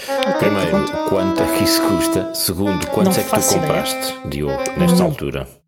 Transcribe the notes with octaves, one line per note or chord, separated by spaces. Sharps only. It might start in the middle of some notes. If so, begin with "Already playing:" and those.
C#4
C4
C#4
D#4
D4
D4
D#4
E4
B3 C#4 E4
D4
C#4
C4
C4
C#4
C4
C4
B3